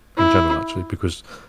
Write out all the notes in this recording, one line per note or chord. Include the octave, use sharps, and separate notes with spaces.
E4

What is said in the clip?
in general, actually, because